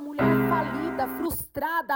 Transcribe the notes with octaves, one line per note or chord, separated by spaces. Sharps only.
C2 C3 G#3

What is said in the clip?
mulher falida, frustrada,